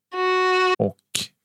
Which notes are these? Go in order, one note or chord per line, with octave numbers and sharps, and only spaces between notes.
F#4